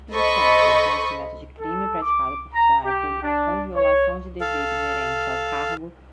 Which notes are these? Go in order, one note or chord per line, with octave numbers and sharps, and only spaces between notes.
A4 C5 D#5 B5 C#6
A4
D6
A#5
G4
D4
C#5
A4 F5